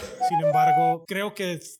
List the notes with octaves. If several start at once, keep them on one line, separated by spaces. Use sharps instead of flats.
F#5
G#5
D5
F#5